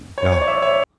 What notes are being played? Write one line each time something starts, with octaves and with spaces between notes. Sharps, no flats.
C#5
C#5
D5
E5
C#5